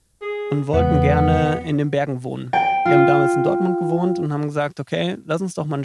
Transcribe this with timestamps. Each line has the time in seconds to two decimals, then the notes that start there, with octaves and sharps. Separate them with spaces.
0.22 G#4
0.73 E2 C#3 G#3 B3
2.53 G5
2.85 F4